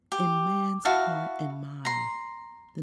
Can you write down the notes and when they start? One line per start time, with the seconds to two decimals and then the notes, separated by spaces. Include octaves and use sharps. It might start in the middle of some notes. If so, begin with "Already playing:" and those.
0.12 G4
0.85 E4 F#4 F5 A5
1.85 A#5 C6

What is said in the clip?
in man's heart and mind the